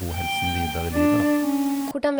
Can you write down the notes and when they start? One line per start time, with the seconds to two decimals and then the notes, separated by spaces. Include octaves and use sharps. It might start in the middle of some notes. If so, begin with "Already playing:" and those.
0.14 G5
0.93 D4
1.42 C#4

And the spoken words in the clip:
gode helsen videre i livet, da. Hvordan